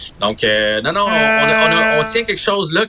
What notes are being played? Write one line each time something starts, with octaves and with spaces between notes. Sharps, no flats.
A3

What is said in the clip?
Donc, euh, non, non, on, on, on tient quelque chose là.